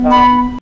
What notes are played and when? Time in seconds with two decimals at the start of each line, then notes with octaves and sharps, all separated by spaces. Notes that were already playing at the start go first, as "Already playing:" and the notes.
Already playing: B3
0.11 B5